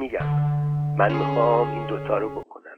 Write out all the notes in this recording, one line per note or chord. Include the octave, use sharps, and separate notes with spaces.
D3
C#4 G#4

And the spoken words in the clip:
میگم. من می‌خوام این دوتا رو بکنم.